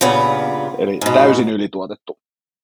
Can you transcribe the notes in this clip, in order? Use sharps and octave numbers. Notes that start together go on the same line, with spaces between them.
G2 A#2 C#3 B3
G#2 B2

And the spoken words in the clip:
Eli täysin ylituotettu.